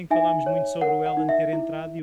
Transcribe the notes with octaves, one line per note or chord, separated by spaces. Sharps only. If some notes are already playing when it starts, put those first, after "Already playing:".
D#4 E5 G#5
C#5
A#4 F#5
F#5
D#4
E5
E4